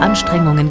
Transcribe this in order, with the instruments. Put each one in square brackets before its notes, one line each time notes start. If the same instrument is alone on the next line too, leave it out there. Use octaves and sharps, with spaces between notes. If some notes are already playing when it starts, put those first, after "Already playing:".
Already playing: [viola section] E3 G3 C#4 E5